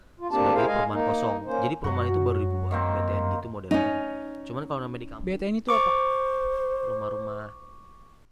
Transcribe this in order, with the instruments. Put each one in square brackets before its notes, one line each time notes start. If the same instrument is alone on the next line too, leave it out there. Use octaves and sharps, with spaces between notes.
[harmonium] F4
D2 A#3 C4 D4 G4 A5
E4 G#4 A#4 C5 F5
G#3 D#5 F5 G#5
A#3 D#4
A#3 C#4 C5
[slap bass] F#2 G#3 [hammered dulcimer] F#3 F#4
[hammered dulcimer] D#3 A#3 C4
[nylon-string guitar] C#4 D#4
[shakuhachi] C5 [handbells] C#6 D6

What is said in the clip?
sebelah kiri perumahan kosong. Jadi perumahan itu baru dibuat BTN gitu modelnya. Cuman kalau namanya di kampung BTN itu apa? Rumah-rumah.